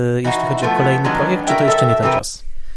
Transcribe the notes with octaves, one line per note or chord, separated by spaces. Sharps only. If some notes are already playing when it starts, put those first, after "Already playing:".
E3 D#4 E4 F#4
F3 A3 B3
D#3 F#3 G#3 B3 C#4 D4
F#4 A#4 E5 G5
A4 E5
C3 E3 G4 A#4 B4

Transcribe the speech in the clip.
e, jeśli chodzi o kolejny projekt, czy to jeszcze nie ten czas?